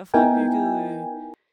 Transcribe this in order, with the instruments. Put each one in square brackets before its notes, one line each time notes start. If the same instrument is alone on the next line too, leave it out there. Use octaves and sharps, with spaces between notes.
[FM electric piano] B3 D#4 E4 A#4 G5 G#5